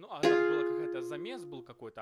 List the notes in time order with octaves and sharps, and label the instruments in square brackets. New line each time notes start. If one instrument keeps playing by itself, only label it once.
[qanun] F4 G#4